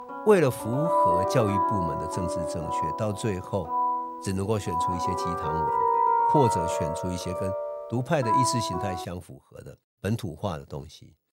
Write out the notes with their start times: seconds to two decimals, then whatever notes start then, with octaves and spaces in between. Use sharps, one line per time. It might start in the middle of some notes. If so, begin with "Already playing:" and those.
Already playing: B3
0.09 C#4
0.59 D4
0.73 D4
0.85 E4
1.11 F#4
1.23 G4
1.35 F#4
1.48 E4
1.61 C#4
2.12 D4
2.37 C#4
2.63 B3
3.65 B3
4.66 B3
4.79 C#4
4.92 B3
5.04 G4
5.17 G4
5.43 A#4
5.67 B4
5.80 A#4
5.94 B4
6.07 A#4
6.19 C#5
6.36 E5
6.52 D5
6.70 C#5
7.21 D5
8.22 E4
8.73 F#4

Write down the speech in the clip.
为了符合教育部门的政治正确，到最后只能够选出一些鸡汤文，或者选出一些跟独派的意识形态相符合的本土化的东西。